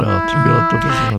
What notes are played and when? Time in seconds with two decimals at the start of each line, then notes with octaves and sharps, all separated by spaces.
0.06 E4
0.90 C4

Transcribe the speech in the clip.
rád. Byla to bezvadná.